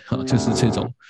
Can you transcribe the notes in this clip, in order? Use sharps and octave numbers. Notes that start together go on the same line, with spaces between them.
C3
D2
E1